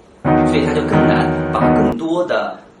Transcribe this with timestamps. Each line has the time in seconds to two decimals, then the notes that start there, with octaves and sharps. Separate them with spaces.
0.25 E2 D#3 F#3 B3 D#4
0.92 E2 D#3 F#3 B3 D#4
1.61 E2 D#3 F#3 B3 D#4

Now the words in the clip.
所以他就更难把更多的